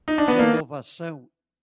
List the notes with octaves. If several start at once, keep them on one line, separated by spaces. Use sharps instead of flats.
D#4
D4
B3
A#3